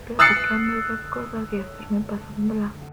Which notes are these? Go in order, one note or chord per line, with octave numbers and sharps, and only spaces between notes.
D#6 E6 F#6 A6 C7 C#7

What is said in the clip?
platicando esas cosas y estarme pasándola